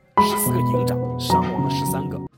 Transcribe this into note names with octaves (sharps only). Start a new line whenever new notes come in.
G#3 B5
B2
B3
B3
F#3 A#5
C#3
F#3